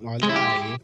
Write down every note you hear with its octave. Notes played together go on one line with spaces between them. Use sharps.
G#3
E4
G4